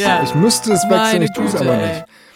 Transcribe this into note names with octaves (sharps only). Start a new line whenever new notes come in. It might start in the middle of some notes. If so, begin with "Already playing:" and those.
B1 B2 B3 A5
F5
B1 A2 E3 B3
E5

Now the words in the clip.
ja. Ich müsste es wechseln, Meine ich tue es aber ey. nicht.